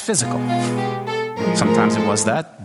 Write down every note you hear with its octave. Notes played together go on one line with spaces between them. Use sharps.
B2 G#3 B3 F4
F4
G4
A4
A2 F3 G#3 A#4
A#4
A4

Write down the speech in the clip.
physical. Sometimes it was that